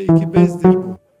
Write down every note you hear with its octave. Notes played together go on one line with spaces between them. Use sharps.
E3
F3
F#3